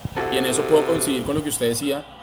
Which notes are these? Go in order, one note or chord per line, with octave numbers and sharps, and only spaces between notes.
C3 E4 F#4 A4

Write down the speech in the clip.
y en eso puedo coincidir con lo que usted decía,